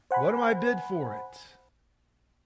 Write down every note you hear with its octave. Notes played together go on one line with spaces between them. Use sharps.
C5 F#5 G#5 B5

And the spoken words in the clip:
What am I bid for it?